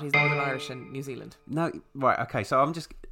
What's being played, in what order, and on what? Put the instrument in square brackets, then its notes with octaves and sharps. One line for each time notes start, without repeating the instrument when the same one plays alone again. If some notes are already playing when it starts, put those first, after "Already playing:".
[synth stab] D3 D#6 D7 [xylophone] C7